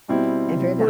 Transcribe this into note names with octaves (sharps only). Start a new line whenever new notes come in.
B2 G3 C4 E4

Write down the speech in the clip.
É verdade.